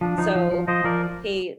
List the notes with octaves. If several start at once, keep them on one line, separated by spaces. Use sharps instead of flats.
F3 D4
F3 D#4
F3
F3
F3 C5 D#5
F3 A#4 D5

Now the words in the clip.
so he